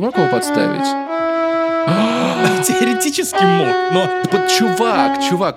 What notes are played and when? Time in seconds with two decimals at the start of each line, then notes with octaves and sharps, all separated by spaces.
0.14 F#4
0.45 D4
0.77 C#4
1.09 E4
2.37 F#4
2.69 F#4
3.34 G4
3.65 F#4
4.29 F#4
4.93 C#4